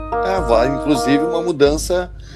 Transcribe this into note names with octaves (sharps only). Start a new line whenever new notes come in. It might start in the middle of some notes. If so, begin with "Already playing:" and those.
Already playing: D#4 D#5
A#3
D#4
A#3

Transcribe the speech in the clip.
é, inclusive uma mudança